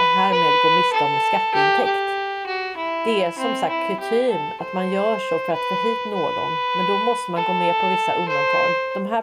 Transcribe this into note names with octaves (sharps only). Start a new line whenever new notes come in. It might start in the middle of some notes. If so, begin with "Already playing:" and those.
Already playing: B4
B4
A4
G4
G4
F#4
E4
C4
E4
G4
A4
C5
B4
B4
A4
C5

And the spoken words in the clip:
härmed går miste om skatteintäkt? Det är som sagt kutym att man gör så för att få hit någon. Men då måste man gå med på vissa undantag. De här